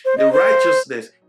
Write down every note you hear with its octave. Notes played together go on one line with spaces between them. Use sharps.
C5
D#5
C5